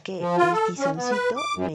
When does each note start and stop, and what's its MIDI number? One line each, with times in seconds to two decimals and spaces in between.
0.20 0.36 53
0.37 0.52 65
0.53 0.68 69
0.78 0.90 61
0.96 1.10 59
1.11 1.30 71
1.37 1.54 86
1.55 1.66 42